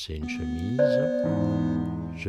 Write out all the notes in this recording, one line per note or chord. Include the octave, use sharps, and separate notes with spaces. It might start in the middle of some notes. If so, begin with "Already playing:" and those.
B3
C5 D5
E2 G#2